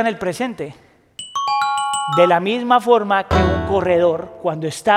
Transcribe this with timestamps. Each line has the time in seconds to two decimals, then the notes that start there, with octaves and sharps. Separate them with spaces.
1.19 F#7
1.36 C#6
1.48 G#5
1.62 F6
1.78 F#7
1.94 F#7
2.13 E6
3.31 E2 G2 A3 E4 F#4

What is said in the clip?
en el presente? De la misma forma que un corredor, cuando está